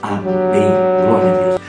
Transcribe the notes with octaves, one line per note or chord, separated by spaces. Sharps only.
F#3